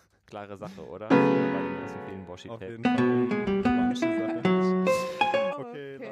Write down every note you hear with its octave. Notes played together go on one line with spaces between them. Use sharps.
C#3 F#3 A3 B3 B4
B3
B2
G#3
G3
B3
E4
F#3
C5
G#5
C#5